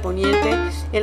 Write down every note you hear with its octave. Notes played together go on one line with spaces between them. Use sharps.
C#4
G#4
D4
F4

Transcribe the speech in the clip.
poniente, en